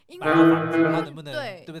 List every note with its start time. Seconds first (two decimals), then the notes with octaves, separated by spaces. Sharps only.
0.24 D#3
0.33 E3
0.72 E3
0.83 D#3